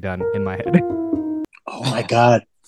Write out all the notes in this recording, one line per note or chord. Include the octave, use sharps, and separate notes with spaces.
A#4
F4
E4
D#4